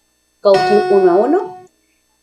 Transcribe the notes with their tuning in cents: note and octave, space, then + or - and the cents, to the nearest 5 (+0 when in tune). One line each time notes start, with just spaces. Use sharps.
F#4 -15